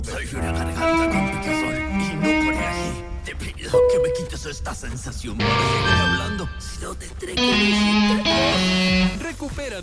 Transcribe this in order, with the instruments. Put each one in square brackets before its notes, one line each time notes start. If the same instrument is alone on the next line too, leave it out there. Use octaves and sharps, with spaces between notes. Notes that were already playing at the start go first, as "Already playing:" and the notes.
[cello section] E2
E4
G3
D#4
G3
D#4
F3
[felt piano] B4
[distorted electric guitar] G#2 C3 [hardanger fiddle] A#3 D6
[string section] F2 G6 [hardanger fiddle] A5 D6
[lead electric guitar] B3
G#3
E4 G#4
F#3 C#5